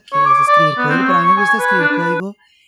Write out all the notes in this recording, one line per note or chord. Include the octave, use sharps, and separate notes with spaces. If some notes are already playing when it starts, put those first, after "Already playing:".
C#5
D6
D5
B3
C4
C#5
C#6
G#5
B4
D4
B4